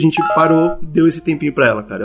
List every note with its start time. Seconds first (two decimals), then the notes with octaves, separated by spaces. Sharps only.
0.17 G#5
0.21 E6
0.26 F6
0.30 D#5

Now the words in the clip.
gente parou, deu esse tempinho pra ela, cara.